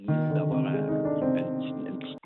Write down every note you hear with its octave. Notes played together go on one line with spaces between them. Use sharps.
D#3
D3
C3
G#3
D#4
D4
C4